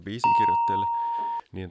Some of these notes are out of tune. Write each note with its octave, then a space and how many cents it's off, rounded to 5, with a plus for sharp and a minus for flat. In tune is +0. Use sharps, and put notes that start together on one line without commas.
A#5 +0